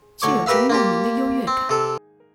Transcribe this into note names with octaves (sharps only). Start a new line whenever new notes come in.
D2 C#5 D6
G4 A#4 B4 E5 F5
A#3 F4 G4
C4
C3 A4